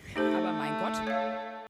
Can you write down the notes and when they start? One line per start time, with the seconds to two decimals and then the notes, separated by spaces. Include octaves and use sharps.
0.16 A3 D#4 G4 C5
1.07 C#5 F5